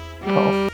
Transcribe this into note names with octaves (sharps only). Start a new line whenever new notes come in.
G3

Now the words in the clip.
好，